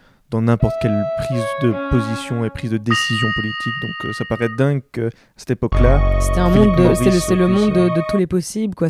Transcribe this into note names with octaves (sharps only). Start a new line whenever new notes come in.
E5
C#5
C#4
D#6 A#6 F7
F#1 D#5 C#6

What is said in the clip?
dans n'importe quelle prise de position et prise de décision politique. Donc euh, ça paraît dingue qu'à cette époque-là, C'était un Philippe monde de, c'est le, monde de, euh, de tous les possibles, quoi.